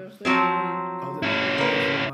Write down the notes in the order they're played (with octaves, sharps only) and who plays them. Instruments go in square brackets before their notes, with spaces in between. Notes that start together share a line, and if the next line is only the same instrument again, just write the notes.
[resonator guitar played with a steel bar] F3 F#3 C4
[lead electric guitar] C#4 E4
[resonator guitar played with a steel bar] A#3 B4